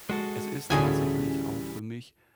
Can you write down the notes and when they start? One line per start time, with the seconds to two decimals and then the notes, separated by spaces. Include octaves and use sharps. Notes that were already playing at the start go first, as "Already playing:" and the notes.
0.10 G#3 F#4 A4
0.70 D2 A2 E3 G3 C#4 G#4 G#5